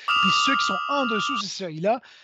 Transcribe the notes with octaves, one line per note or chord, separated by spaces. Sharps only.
D6 D#6 F6 E7 F7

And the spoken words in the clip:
Puis ceux qui sont en dessous de ce seuil-là,